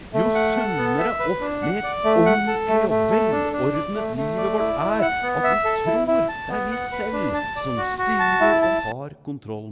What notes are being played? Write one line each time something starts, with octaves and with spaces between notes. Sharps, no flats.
A3
F#5
A4
B3
E5
B4
D4
F#5
D5
A3
F#5
A4
A3
A3
A4
D4
D4
D5
A3
A3
D5
E4
E4
F#5
B3
E5
A4
E4
E4
A5
B3
F#5
B4
D4
A5
D5
F#4
F#4
A5
E4
A5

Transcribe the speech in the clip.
jo sunnere og mer ordentlig og velordnet livet vårt er. At vi tror det er vi selv som styrer og har kontroll.